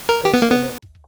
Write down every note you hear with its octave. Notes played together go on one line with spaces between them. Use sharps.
A#4
G4
B3
A#3
B3